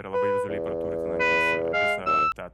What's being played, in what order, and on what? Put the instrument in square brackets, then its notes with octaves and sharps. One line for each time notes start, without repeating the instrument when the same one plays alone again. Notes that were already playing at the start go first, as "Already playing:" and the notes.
[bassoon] B4
E2
[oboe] B4
[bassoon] G#3 [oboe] F5
[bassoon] D#2 [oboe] E6